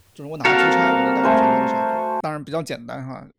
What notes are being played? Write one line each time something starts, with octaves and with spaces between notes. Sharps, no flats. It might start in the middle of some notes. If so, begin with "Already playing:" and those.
G3 A#3 C4 F#4 A4 A#4 F5
A3 C5 G#5